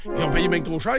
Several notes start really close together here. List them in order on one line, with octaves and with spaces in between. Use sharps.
G#3 F4 C#4 B3 G4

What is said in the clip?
Ils ont payé bien trop cher.